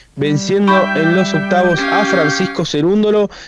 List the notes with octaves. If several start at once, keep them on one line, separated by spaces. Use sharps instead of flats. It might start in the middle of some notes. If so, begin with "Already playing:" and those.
G3
G3 D#4 E5 G5 B5 C#6 D6 G6
C#4 G4 F5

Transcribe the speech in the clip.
venciendo en los octavos a Francisco Cerúndolo